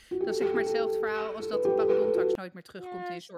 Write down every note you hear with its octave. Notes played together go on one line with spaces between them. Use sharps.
F#4
G4
A4
G4
G4
A4
A4
B4
G4
A4
B4
A4
F#4